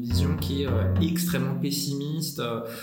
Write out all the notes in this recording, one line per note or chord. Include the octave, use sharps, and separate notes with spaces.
F2
F2
F#2
F3